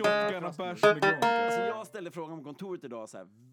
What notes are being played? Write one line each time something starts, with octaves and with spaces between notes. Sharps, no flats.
G#3
G#3
G3
A#3